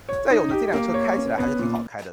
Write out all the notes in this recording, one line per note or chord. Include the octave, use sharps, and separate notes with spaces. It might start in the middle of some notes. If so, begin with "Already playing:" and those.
C#5
D#4
G4
A#3
C#5
C#4
B3
A#2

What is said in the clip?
再有呢，这辆车开起来还是挺好开的。